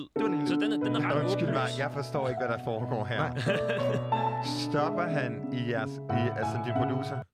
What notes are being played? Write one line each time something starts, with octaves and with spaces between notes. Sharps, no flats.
D3 A4
D3
B2 B4
B2 D5
A3 E5
B2 G#5
A3 F#5
E5
F#5
B2
B2
B2
A3 D5
B2 C#5
A3 A5
G#5
A5
D3 G#5
G#3 F#5
E5
D5
E5
C#3
C#3
C#3
A2 F#5
A2 G#5
E5
C#3 F#5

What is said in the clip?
det var den ene Så lyd. den er, den er Ja, ret Undskyld mig, jeg forstår ikke, hvad der foregår her. Stopper han i jeres, i, altså din producer?